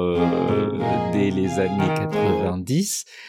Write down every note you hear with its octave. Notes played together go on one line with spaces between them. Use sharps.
F2 G#4 C5 D#5
G#2
A#2 A#3 G#4 D#5 G#5
C3
G#4 F5 G#5
D#3
G#3 A#3 D#4 C5 G#5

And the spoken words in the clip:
euh, dès les années 90.